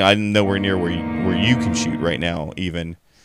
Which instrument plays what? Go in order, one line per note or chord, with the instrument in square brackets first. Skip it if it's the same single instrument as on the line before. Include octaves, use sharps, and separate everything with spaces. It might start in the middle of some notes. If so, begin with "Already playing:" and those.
[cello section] E2 G#2 D3 A#3 D#4